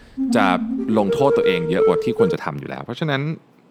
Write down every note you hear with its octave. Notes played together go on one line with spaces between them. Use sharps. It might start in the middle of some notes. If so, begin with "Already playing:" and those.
C4
A#3
C4
A#3
A3
C4
G4
F4
G4
A#4
A4
A#4
A#4
A4
A#4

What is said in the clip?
จะลงโทษตัวเองเยอะกว่าที่ควรจะทำอยู่แล้ว เพราะฉะนั้น